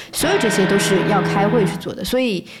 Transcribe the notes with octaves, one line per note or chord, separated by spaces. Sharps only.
E2 G3 D#4 E5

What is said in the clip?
所有这些都是要开会去做的，所以